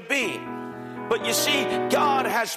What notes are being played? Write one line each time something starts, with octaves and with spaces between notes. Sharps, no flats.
B2 E4
G#3 B3
B2
G#3 B3
B2 D4
D#4
G#3 B3
F#4
B2 F#4
F#4
G#3 B3
E4